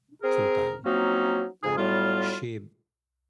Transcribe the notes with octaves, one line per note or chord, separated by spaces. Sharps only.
C4 G#4 A#4
F3 F#3 A#3 C4 C#4 D#4
F2 G#2 C#3 D#4 G#4
A2 F#3 G3 B3 F4